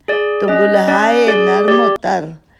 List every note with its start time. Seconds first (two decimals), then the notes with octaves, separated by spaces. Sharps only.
0.08 G#4 D5
0.48 C#4 D#5
0.88 C#4 D5
1.27 G#4 D5
1.68 G4 D5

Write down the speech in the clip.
تو گلہائے نرم و تر